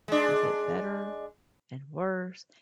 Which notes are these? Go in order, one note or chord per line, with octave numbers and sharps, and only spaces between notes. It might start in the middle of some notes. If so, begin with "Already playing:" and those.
G#3 D4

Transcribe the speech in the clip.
You get better and worse,